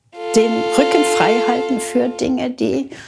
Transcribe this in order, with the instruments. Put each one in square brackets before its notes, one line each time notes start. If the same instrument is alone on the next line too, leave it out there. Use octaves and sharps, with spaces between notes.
[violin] F4 A4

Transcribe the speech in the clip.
den Rücken frei halten für Dinge, die